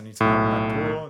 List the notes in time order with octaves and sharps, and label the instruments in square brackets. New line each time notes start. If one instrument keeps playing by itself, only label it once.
[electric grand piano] B1 A2